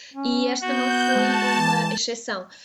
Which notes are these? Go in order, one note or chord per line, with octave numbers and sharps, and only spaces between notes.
C#4
B3 F#4 G6
G#3 A5
E3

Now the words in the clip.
E esta não foi uma exceção,